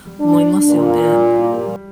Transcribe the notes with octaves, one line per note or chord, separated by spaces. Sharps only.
D4
A#2